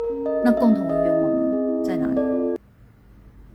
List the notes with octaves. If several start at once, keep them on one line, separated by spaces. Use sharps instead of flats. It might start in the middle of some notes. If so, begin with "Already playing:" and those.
Already playing: A#4
C#4
A4 D#5
F#4
C#4 E5
C#4
G#4 D#5
E4
C4
C4
G#4
E4
C4
C4
A4 D5
F4